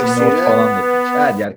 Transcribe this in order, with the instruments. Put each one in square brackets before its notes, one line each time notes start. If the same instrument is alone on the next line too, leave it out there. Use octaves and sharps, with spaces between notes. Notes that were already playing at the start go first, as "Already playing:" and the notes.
Already playing: [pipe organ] B3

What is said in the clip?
AFC'de, North falan da karışık. Her yer